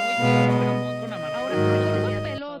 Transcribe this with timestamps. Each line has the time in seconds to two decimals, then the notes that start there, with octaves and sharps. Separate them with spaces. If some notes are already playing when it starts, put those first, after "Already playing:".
Already playing: F5
0.19 B2 G#3 B3
0.51 D#5
1.16 D#5
1.49 G#2 D#3 F#3